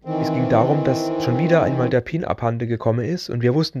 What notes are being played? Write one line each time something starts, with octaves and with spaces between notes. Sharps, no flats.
D#3 E3 C4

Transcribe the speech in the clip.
es ging darum, dass schon wieder einmal der PIN abhanden gekommen ist und wir wussten